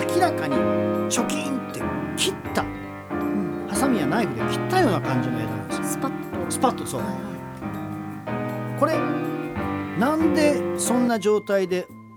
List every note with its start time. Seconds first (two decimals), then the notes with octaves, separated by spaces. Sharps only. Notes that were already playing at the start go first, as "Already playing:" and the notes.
Already playing: G#2 F3 G#3 C4 D#4
0.51 G#2 F3 G#3 C4 D#4
1.16 D3 G3 B3 D#4
1.80 F2 C3 D#3 G#3 D4
2.45 G2 D3 G3
3.10 F2 D3 G#3 D4 F4
3.75 F2 D#3 G#3 D4 F4
4.39 B2 G#3 D4 F4
5.03 C3 D#3 B3
5.69 D#3 G3 D4 F4
6.33 G2 D#3 B3 F4
6.97 F2 C3 G3
7.62 G#2 D#3 G3
8.27 B2 G#3 B3 D#4
8.91 D#3 B3 D4 F4
9.55 G2 D3 G3
10.20 G2 D3 F3
10.86 D#3 G3 C4 F4